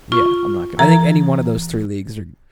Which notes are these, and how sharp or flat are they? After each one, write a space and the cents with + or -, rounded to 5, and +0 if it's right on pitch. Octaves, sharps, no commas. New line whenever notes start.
F4 +0 C#6 +0
E3 +35 A#4 -45 A#5 +0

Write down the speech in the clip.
yeah. I'm not gonna. I think any one of those three leagues are